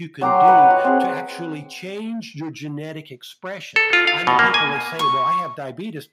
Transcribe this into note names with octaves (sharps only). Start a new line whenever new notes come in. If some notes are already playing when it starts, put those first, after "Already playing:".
F#3 G4 A#5 C6
B4 C#5 D#5 F#5
F#4
C4 G#4
A4
F4
F5
B2
A#3
G#5
C#6